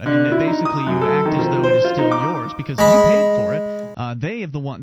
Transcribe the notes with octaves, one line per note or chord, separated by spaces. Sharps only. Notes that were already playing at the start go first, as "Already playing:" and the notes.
D3
E4
D#4
D#6
F#2
A4
D#3
F3
C5
F4
D#4
D6
G#3 B5